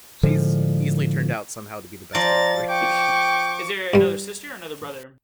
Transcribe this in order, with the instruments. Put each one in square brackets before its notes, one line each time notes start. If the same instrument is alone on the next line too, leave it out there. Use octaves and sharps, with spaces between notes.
[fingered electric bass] A2 D3 F3 G#3
[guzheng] F3 D5 [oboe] A#5 [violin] A6
[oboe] G5 [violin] C#6 D6
[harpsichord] G2 G3